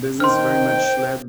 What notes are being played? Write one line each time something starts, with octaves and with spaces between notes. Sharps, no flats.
D#3 C5 G5 C6 F6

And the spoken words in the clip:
business very much led